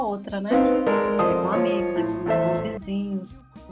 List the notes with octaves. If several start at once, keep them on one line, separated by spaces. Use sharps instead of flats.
B3 C4 D#4 F5
G#3 A4 A#4 D5
F2 C5 D#5 A5 D#6
F3 C#5
A2
E2 A2 A4 C5 E5